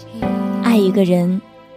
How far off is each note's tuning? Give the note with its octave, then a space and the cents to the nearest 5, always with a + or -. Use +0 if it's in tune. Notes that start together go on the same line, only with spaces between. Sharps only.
G3 -5 B3 +0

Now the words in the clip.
爱一个人，